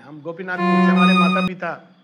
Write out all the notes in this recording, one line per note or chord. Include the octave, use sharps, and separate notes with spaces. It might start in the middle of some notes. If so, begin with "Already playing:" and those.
F#3 F4
D#6